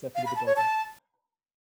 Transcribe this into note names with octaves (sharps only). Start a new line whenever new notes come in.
F5
B5
A5
C#5
A5